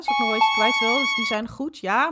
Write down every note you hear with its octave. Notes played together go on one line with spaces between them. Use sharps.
G#5 C#6
A5